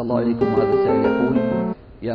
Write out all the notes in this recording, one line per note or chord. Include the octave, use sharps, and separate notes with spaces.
A#2
A#3
G3 G4
G3 G4
G3 G4
C4 A4
A3 A#4
B2
A3 C5
F#3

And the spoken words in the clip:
الله إليكم وهذا السائل يقول يا